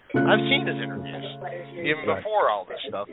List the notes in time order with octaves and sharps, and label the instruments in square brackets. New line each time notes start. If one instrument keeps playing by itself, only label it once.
[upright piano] C#3 A3 F4 F#6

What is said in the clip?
I've seen his interviews even before all this stuff.